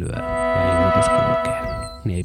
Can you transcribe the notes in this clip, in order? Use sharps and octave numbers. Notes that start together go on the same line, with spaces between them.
B3 E5